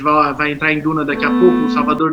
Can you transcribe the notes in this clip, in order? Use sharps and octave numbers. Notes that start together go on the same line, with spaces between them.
A3 B3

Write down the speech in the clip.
vai, vai entrar em Duna daqui a pouco, o Salvador